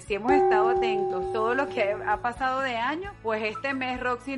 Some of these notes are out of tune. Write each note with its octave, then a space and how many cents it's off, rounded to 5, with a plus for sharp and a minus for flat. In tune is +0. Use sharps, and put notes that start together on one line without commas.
F#4 +10 G5 +10